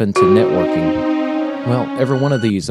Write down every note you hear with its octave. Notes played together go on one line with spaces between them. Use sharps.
C4 D#4 F#4
C#4
F#6